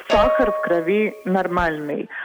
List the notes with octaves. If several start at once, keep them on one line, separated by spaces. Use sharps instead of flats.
C#5 D#5 C#6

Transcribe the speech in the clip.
сахар в крови нормальный.